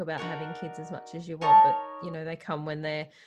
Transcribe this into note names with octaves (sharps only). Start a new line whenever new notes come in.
D4 D#4 F#4 A#4
D#4 A#4 C#5 A5